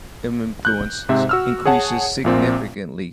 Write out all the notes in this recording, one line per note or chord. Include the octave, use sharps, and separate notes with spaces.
F#6 G6
G#2 C3 C4 E5
F#4 E6 F6
G#4 C#5 F#5 A5
A#1 A#2 C4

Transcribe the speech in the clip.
influence increases significantly.